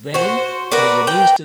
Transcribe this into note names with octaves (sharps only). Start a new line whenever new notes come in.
F#4 C5
F#4 A#4 B4 D5
G5